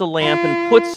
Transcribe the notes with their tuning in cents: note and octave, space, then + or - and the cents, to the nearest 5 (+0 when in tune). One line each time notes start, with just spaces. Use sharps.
F4 -35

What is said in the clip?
a lamp and puts